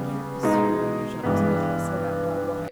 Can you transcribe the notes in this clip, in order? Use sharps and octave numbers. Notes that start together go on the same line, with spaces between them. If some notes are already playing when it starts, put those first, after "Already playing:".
Already playing: C#3 G3 B3
B2 G#3 D#4
G2 E3 G#3 B3